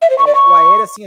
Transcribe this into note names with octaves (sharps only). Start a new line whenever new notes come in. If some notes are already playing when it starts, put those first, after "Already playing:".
E5
C5
C#6
D5
C#6